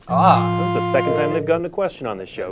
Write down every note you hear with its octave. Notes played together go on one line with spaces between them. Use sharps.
A2 F3
F4 G#5 D6
A4 A#4 D#5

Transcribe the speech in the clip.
ah This is the second time they've gotten a question on this show.